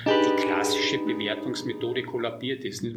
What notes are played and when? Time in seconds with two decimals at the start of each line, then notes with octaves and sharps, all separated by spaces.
0.06 D4 D#4 G4 G#4 B4